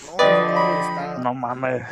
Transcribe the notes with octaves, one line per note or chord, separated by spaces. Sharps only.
D3 F3 G4 B4 D5 D#5
B5